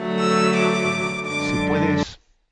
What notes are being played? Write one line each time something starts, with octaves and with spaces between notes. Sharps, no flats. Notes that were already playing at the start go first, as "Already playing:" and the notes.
Already playing: D3 F#3 A3
E6
D6
F#2 D3 G#3 D4 D6